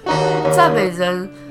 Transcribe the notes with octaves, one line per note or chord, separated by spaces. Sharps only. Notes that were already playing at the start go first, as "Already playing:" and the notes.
D#2 D#4 F#4
D#2